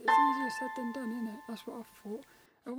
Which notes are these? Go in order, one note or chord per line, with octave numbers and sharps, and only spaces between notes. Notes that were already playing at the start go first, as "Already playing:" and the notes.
A5 C6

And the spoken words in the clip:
it's easier said than done, isn't it? That's what I've thought. I've